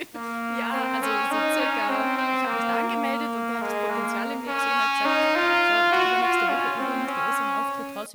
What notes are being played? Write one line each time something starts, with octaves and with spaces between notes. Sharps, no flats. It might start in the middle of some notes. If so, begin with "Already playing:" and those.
A#3
C4
C#4
D#4
C#4
C4
C4
A#3
A#3
G#3
A#3
C#4
D#4
F4
F#4
F4
C#4
C4
C#4